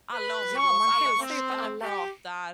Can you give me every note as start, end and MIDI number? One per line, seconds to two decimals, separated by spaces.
0.13 0.55 71
0.56 1.17 85
1.20 1.74 60
1.82 2.09 67